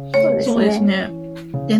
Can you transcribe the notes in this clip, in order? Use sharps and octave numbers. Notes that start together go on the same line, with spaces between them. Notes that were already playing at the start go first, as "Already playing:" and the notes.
Already playing: C#3
A3 C#5
C#4
E3
C#3